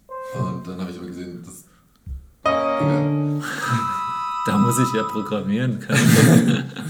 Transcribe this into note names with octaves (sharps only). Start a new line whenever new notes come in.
C5
A#3 C#4 D#5
D3
B5 D#6 E6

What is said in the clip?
Und dann habe ich aber gesehen, das. Egal. Da muss ich ja programmieren können.